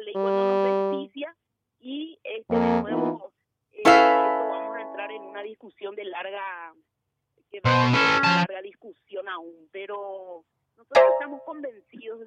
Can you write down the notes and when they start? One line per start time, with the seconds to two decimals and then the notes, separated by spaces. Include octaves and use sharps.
0.16 G3
2.50 F2 A#3
2.88 E3 A#3 B3 D#4 F4
3.85 C#4 E4 A4 B4 E5 F5
7.65 B2 C5
7.94 C#4 A4 B4
8.24 F3 A5
10.95 C5 D5 E5 G#5 A#5